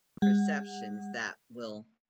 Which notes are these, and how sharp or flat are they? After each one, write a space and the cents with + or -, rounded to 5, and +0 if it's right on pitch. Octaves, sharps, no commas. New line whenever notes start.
G#3 -40 F#5 +0